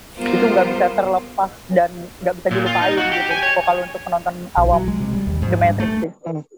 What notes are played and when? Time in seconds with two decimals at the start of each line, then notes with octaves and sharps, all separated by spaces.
0.18 G3 B3 F4 A#4 C5
2.51 A#2
2.66 F4
2.81 D#4
2.97 F#4
3.12 G4
3.31 G#5
3.43 C#5
4.57 B1
4.73 F#3
4.88 G#3
5.00 C3
5.13 G3
5.27 D#2
5.42 G#2
5.64 G2
5.80 A3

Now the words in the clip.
Itu nggak bisa terlepas dan nggak bisa dilupain gitu. Kok kalau untuk penonton awam The Matrix sih.